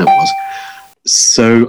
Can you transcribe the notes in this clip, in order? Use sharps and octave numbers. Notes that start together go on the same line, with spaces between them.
G5